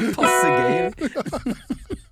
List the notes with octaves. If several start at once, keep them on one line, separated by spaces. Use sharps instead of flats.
F#4 B4 E5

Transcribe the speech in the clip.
Passe gøy, eller?